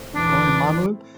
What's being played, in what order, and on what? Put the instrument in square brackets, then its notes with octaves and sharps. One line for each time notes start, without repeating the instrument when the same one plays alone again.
[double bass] E2 A#2 [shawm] D4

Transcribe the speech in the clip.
Então, Emmanuel,